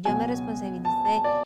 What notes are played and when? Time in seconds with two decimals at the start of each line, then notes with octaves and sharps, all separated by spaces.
0.05 C#2 B2 F#3 G#5
0.85 A5
1.05 A5
1.24 D5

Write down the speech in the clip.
Yo me responsabilicé